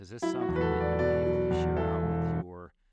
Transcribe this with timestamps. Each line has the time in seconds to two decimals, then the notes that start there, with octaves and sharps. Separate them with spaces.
0.22 F#3 E4
0.41 F#4
0.48 E2
0.56 B4
0.61 A4
0.73 E2
0.80 D5
0.99 B2 D5
1.25 F#3
1.50 E2
1.76 E3 A4
2.02 E1